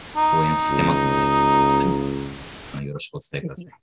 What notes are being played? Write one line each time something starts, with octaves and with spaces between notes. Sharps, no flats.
D#4
C#2